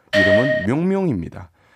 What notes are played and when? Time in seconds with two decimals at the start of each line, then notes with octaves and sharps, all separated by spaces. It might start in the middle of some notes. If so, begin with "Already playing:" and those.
0.14 D#5